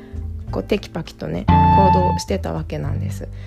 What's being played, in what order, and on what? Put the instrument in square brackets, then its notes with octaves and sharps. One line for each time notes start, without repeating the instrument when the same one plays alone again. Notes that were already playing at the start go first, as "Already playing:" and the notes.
[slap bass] F2 D3 [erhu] A5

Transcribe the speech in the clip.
こうテキパキとね行動してたわけなんです。